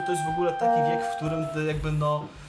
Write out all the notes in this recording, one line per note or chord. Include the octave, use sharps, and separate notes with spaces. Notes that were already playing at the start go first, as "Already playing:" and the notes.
Already playing: G5
A#3 G5
E5